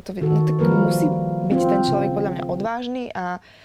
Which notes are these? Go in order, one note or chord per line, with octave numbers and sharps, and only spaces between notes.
D#3 F#4 A4
F3 G3 A#3 A#4 B4
C4 F4
C#3